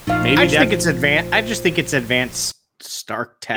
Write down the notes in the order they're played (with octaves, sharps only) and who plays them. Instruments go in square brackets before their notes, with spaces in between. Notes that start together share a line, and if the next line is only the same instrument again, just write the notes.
[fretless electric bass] A#1 [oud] F3 A3 [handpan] D#4 F5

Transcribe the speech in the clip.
Maybe I just think it's advanced. I just think it's advanced Stark tech.